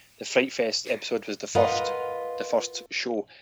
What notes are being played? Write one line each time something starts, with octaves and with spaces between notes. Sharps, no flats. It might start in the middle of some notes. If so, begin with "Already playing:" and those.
F4 A#4 B4 D#5 F5 F#5